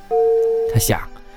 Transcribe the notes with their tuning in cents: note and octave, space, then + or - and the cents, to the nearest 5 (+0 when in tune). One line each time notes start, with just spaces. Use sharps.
A#4 -45 F#5 -45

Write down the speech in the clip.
他想。